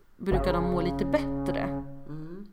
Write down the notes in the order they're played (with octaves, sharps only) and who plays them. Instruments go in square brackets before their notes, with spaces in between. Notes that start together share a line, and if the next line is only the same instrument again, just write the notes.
[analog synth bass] G1 [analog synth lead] C#3